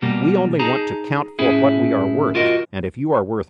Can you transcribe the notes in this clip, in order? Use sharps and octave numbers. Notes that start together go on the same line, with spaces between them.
B2 G3 A#3
D#4 G#4 A5 A#5
A2 C#4 E4 G#4
F4 F#4 A#4 D#5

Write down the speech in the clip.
We only want to count for what we are worth, and if you are worth